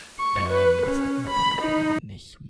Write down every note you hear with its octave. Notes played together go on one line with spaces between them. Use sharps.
C#6
B4
C#4
B5
D#4